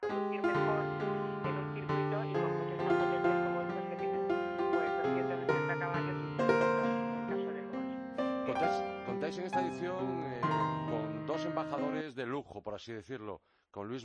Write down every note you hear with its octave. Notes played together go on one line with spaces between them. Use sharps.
G#4
G#3 G4
F4
D3 G4
G#3 G4
D3
D3 G4
F3 G#4
F3 G4
F4
G4
F3 F4
G3 G4
G4
G3
F4
F4 G4
F4
G4
C3 G#4
D3 A#4
D3
A#3 C5
A#4
C5
A#3
G3
C4
C4 D5
G5
G3 F5
G3
C3 G#5
C3
D#3 C6
A#5
C6
D#4
D#4
C4